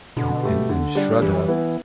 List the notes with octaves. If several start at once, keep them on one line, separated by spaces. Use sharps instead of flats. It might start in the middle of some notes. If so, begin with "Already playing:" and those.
B2 D3
A3 G4
D3
G3 D4 G4
E3 G3
B3 E4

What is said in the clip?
and and, and Shraddha